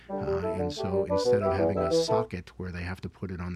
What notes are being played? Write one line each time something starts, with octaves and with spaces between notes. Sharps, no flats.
D3 G3
G3
E4 A4
D3
A3 G4
G3
D4 B4
B2
B3 G4 B4 E5
E2
D3 B3 G4 E5
E3
B3 E4 A4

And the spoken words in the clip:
Uh, and so instead of having a socket where they have to put it on